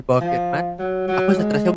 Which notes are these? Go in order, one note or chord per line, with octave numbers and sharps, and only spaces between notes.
F3
F#3
F#3
G#3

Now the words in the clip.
bawa firman, aku stresnya